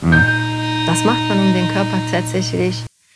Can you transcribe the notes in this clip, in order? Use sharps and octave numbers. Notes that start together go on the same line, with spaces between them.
A#2 D#4 G6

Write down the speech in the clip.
Mhm. Das macht man, um den Körper tatsächlich